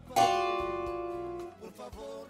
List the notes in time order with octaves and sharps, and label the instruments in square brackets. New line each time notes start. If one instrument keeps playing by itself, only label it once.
[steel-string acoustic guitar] F4 F#4 D5 [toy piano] G5